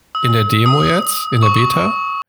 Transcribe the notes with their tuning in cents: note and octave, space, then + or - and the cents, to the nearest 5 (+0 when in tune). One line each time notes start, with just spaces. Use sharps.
E6 -45
D#6 +5
C#6 +5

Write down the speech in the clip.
in der Demo jetzt, in der Beta,